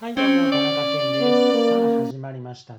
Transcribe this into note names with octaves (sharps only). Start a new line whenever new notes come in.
C4 C#4
D5
B3
A#3